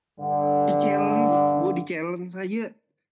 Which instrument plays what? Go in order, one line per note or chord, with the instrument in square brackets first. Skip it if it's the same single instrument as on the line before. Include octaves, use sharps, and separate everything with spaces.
[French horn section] G2 D3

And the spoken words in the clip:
di challenge gue di challenge saja.